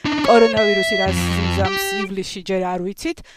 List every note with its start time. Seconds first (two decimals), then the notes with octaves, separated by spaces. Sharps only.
0.05 D4 D#4
0.25 C#5
0.57 E5
1.07 F2
1.65 G4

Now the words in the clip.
კორონავირუსი რას იზამს ივლისში ჯერ არ ვიცით,